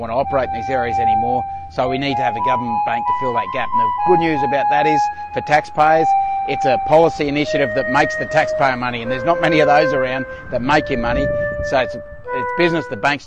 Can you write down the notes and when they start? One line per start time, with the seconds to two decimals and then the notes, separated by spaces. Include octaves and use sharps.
0.24 G5
1.84 F5
2.11 G#5
2.37 B5
2.64 G#5
3.04 B5
3.44 C6
3.71 B5
3.97 G#5
4.24 G#5
5.85 G5
7.44 D#5
9.04 C5
10.64 D5
12.25 B4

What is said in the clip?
want to operate in these areas anymore, so we need to have a government bank to fill that gap. And the good news about that is, for taxpayers, it's a policy initiative that makes the taxpayer money, and there's not many of those around that make you money. So it's, it's business the banks